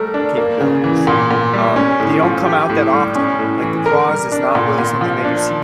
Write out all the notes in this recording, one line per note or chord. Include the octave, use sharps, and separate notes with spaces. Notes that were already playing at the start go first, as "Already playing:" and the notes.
Already playing: G3 A3 A#4
D4
A#3
C#3
E3
A#2
A#2
G3
C#4
A2
F3
G4
A2
G3
C#4
A2
E3
A#4
G3
D4
A#2
A#2
F3
D4